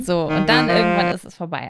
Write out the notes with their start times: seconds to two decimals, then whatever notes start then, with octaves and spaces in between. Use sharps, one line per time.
0.28 D#3
0.49 D#3
0.69 F3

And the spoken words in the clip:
So, und dann irgendwann ist es vorbei.